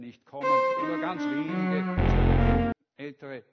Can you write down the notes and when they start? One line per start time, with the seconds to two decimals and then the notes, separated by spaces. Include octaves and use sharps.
0.42 C5
0.80 D#4
1.17 D4
1.49 F#3
1.98 F1
2.37 A#3